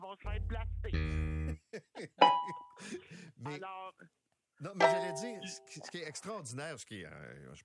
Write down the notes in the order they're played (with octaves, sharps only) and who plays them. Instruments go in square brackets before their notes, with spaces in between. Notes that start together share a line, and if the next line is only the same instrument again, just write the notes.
[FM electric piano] G1 E2
[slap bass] D#2
[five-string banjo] G#5 B5
[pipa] G4 E5 A#5